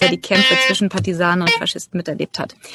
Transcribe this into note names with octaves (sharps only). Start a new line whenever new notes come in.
C4
C4
A#4